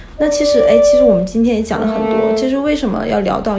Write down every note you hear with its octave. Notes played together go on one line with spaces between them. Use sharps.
D5
A3 A#3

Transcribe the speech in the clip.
那其实哎，其实我们今天也讲了很多。其实为什么要聊到？